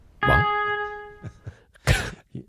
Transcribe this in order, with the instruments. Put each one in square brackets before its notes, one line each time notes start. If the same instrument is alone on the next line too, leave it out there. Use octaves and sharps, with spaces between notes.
[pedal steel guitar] G#4